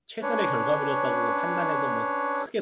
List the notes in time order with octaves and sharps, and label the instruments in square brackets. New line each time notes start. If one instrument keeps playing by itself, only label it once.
[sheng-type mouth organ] C#4 D4 B4 C#5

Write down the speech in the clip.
최선의 결과물이었다고 판단해도 뭐 크게